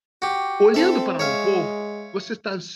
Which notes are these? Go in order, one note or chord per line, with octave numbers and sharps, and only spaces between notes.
F#4 G4
C4 A4 E5
G#3 C#5 E5 F5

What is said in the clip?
Olhando para um povo, você está,